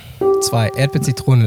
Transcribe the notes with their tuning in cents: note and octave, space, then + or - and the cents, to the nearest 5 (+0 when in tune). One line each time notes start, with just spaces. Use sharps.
G4 -15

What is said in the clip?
Zwei, Erdbeer-Zitrone.